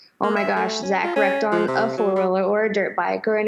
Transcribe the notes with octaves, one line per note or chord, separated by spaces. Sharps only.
A#3
E5
A3
C#4
F4
C#4
F3
C3
F#3
G3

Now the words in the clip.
oh my gosh, Zach wrecked on a four wheeler or a dirt bike or an